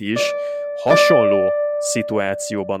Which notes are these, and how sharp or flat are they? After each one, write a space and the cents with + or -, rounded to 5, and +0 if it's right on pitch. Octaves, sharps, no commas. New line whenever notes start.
D5 -15
D5 +5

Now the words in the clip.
is hasonló szituációban